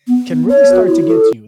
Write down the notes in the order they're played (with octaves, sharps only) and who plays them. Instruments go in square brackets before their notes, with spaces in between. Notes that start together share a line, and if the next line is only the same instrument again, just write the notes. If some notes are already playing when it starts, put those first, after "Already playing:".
[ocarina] B3
C#5
F#4
E4
A4